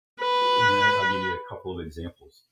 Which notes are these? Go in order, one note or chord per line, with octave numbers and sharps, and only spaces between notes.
B4